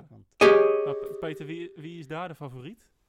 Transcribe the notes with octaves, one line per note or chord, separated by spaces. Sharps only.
G4 G#4 C#5 D#5